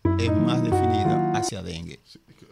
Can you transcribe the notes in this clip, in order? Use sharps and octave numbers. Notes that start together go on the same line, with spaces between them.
F#2 E4
D#4
D#3 F#3 A#3
F#2 F#4
D#3 F#3 A#3 F4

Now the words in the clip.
es más definida hacia dengue.